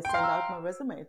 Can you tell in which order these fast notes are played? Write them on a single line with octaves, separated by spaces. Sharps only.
G5 C6 F5 A#5 E6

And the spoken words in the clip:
sent out my resume